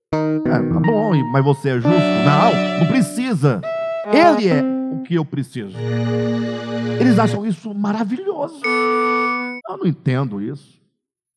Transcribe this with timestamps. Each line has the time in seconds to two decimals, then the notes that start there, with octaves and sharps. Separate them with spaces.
0.13 D#3 D#4
0.46 B2 D#3
0.71 E2
0.84 A#5
1.85 F#3 D4 D5 E5
3.63 E5
4.08 G#3
4.51 C4
5.71 A#2 A#3 G#4 D5 F#6 A#6
8.64 B3 A4 D6 C#7